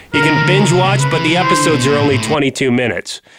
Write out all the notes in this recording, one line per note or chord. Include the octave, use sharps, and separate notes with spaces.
D3 A#4
D#3
D3
C#3
C3
C3
C#3 B4
E3
F3
E3 C5
D3
B2
A#2
A2
A2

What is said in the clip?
You can binge watch, but the episodes are only 22 minutes.